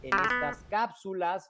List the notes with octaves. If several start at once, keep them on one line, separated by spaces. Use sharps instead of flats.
G3
F#3
A3
B3